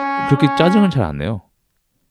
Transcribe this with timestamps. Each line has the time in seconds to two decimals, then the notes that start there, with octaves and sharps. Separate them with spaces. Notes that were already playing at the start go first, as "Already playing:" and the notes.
Already playing: C#4
0.37 C#4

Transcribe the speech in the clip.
그렇게 짜증을 잘 안 내요.